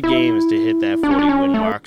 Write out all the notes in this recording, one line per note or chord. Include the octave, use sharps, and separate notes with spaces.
E4
D4
C#4
D4
C#4
A3